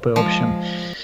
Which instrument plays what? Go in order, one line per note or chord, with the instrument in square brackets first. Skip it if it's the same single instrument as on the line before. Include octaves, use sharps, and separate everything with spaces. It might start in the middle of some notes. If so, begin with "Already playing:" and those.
[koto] F3 [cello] G#3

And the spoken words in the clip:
в общем.